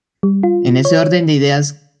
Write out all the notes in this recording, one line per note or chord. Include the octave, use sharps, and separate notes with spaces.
G3
F4
C#5